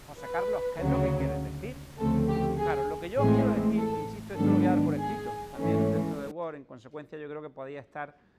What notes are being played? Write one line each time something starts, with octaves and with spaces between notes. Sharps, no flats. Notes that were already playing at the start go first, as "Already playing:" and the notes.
B4
D2 C#3 F#3
D2 C#3 F3 A3 C4 A4
G4
G#4
A1 A2 E3 G#3 C4 G#4
A4
G#2 D#3 F#3 B3 D4 A4
G#4
G#2 E3 A3 C#4